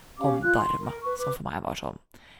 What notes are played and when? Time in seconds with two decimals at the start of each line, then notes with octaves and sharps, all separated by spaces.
0.18 C#4 G4 F5 D6
0.42 F4 F#6
0.55 C6
0.80 A#4
1.03 B4 C#6
1.17 B4 D6